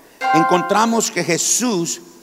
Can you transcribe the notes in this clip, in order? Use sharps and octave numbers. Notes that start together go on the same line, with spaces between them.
C5 F5 G5 C6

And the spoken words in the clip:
encontramos que Jesús